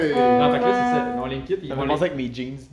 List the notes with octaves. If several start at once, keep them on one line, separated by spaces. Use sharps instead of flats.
B3
B3